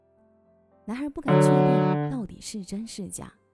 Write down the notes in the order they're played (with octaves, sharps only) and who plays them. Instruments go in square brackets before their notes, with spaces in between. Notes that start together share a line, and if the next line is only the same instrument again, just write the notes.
[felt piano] D3 [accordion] F#3